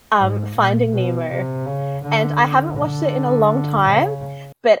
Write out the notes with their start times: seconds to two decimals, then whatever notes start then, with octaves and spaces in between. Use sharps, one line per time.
0.18 G#2
0.55 A#2
0.92 B2
1.29 C3
1.66 C#3
2.03 D3
2.78 D3
3.88 C#3